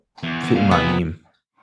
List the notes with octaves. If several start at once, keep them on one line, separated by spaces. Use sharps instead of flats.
E2
E3
A#2 C#3 F5
C3 B3 E4 G#4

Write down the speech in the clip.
für immer an ihm.